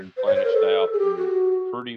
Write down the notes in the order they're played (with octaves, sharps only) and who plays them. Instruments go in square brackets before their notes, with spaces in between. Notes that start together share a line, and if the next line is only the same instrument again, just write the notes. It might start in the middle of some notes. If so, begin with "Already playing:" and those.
[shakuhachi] C5
C#5
C5
A#4
A4
G#4
G4
F#4